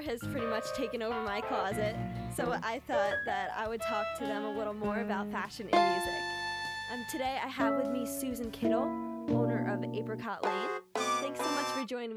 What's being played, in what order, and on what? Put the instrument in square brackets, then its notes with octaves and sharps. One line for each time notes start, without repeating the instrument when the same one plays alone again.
[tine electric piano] G1 G#2 F6
C5 D5 D#5 C#6 D#6 G6
F#5 B5 C#6 F6
A4 C5 D#5 E5 G5 G#5
B1 A#2 F5 B6
E3 F3 B3 C#5
[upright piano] D5
G#6
F#5
[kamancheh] E5
C#4
[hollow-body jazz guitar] G#3
[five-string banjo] F4 F5 [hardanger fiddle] A5
[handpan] C#4 E5
A#3 E4
B2 A#3 D4
[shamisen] F#3 A#4 A5 [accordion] F#4 G#4 C5
[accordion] B2 [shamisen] A3 C4 [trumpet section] B3 D6
[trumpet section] C4 A5 D6 [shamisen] C#4 B4